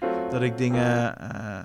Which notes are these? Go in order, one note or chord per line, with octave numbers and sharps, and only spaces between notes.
F#3 A3 C4 F4
C3 F3 A#3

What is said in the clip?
dat ik dingen